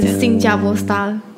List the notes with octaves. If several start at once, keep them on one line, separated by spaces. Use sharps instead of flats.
G2